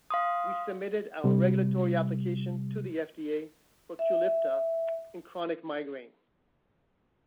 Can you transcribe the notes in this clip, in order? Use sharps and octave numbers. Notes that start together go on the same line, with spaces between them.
F5 C6 D#6
C3 G3
E5